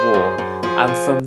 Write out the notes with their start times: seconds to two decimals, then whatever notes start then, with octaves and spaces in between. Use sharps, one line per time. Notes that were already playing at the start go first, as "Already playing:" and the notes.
Already playing: G#4 C5
0.14 F#2
0.38 F#2
0.63 F3 G#4 C5
0.88 F3